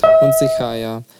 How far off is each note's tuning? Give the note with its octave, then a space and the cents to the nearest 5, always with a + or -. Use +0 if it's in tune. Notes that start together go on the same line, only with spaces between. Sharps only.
E5 -40